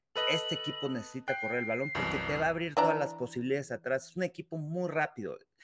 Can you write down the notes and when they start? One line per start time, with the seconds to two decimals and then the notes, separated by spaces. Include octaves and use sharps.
0.16 A4 B4 D#5 F#7
1.28 G5 F#6 C7
1.95 C2 F#2 E3
2.77 E3 D4 A#5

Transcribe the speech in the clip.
Este equipo necesita correr el balón porque te va a abrir todas las posibilidades atrás. Es un equipo muy rápido.